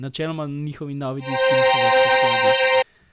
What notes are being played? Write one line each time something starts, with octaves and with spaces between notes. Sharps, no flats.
C5 G5 A#5